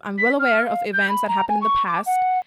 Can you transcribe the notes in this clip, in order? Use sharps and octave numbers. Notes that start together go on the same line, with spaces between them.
B6
F6
F5
G6
B5
A#5
G#5
C#6
D6
F#5